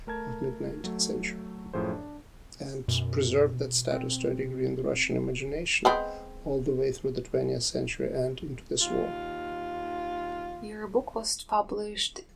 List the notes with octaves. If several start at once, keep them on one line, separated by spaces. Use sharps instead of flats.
A3 A#4 A5 G#6
F#3 A3
F#2 A2 F3 G#4 C5
D4
F#2 B2
C4
G#3 B3 C4
D#2 F4